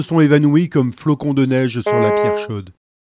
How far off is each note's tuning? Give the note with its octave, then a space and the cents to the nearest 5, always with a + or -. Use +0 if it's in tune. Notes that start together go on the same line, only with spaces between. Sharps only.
G#3 +10